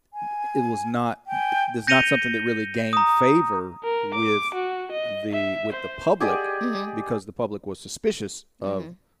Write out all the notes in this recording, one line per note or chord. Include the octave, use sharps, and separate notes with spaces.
G#5
G5 G#5
G6 A#6 C#7 D#7 F7 G7
A#5 D#6
A#4
D6
F#4
D#5
E5
C5
G4 G#4 D5 D#5